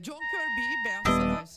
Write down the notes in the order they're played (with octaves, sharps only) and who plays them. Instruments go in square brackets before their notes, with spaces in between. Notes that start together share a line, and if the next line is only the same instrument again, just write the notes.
[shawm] A#5
[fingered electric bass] D#1 G3 B3 [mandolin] D4 E4 D#5